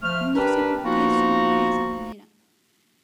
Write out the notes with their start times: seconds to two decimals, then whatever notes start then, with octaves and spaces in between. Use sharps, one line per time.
0.02 F3 A3 F6
0.35 D4 G4 A#4 B4
0.84 F3 A#3 B3 D#4 F4 F#4